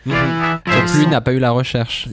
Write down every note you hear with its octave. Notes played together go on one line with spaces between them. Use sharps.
E3 F4 B4 D5 F5
B3 D4 G#4 B4 E5
F3 E4 G#4 C5 E5